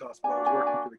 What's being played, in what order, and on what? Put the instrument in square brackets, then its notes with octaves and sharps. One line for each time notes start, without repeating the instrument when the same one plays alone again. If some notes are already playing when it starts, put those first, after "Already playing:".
[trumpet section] A#3 D4 F#4 D5 [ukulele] G#5
[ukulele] G#5
G#5